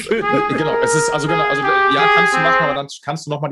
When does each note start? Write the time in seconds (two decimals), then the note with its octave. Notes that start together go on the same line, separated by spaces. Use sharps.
0.23 G#4
0.58 A#4
1.28 G#4
1.63 G4
1.98 G#4
2.33 C4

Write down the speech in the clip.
genau, es ist also genau, also ja, kannst du machen, aber dann kannst du nochmal